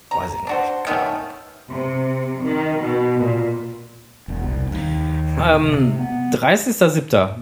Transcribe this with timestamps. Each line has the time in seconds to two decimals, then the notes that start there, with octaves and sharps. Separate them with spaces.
0.11 A#5
0.47 D4 F#4 C5
0.87 D#3 A3 B3 C#4
1.70 C3
2.44 D#3
2.79 B2
3.20 A#2
4.28 E1
4.43 C2
4.71 D#2
5.64 C3
5.99 B3